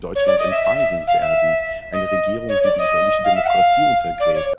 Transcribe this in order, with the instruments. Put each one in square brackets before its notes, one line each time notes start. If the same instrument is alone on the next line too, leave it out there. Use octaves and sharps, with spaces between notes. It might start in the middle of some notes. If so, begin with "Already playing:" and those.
[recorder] C#5
D5
D#5
E5
E5
E5
F5
E5
D#5
C#5
D5
D#5
F5
E5
F#5
F5
D5
C#5